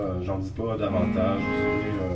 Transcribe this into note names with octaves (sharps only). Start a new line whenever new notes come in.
A#2 G3 G#3
D#3 C4 G#4 C5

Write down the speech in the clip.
J'en dis pas davantage. Vous irez